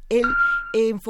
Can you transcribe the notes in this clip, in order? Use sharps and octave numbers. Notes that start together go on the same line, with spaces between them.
F6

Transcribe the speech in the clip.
Él eh,